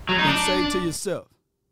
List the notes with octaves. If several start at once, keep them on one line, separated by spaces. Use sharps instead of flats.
F#3
D#4
D4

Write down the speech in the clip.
and say to yourself,